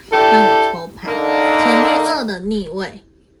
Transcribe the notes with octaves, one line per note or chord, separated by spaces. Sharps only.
D4 E4 G4 A4
D3 A#3 D#4